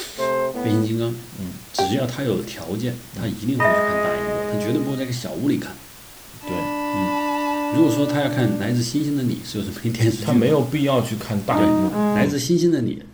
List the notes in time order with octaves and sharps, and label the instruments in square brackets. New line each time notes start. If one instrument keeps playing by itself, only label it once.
[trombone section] C3 A3 C5
A2 B3
[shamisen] G4
[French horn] G#3 [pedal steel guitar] D#5 [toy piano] E5 B5
[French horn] D4 [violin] A5 B5
[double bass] D#4
G#3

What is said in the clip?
变形金刚，嗯，只要他有条件，他一定会去看大荧幕，他绝对不会在个小屋里看。对，嗯。如果说他要看《来自星星的你》是有什么一电视剧，他没有必要去看大荧幕。《来自星星的你》，